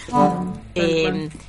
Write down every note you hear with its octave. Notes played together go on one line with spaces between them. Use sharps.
D3 G3 B3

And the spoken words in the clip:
No, eh,